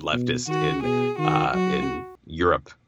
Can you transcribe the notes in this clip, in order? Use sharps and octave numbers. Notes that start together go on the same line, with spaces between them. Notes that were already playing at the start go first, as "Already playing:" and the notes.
B2
D#3 F#4
B2 G#4
D#3 F#4
F#3 F#4